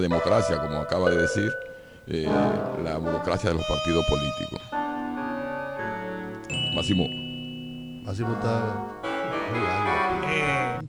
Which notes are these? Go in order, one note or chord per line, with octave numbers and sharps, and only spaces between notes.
B4 D5 E5
C5
G2 B2 D3 E3 G#3 A3
C3
F2 D4
D#5
E2 B3 D4
C#3
A2 F#3
B2 D#3 F3 E7 F#7
G#2 A#3 F#4
A2 E3 A3 C#4 E4 G4
E2 G2 E3 A3 D#4 D5
D#3 E4 F#4 G#4
F3 G3 C#4 E4 F#4
F#3
F#2 F#3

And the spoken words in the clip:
democracia, como acaba de decir, eh, la burocracia de los partidos políticos. Máximo, Máximo está jugando aquí. Eh,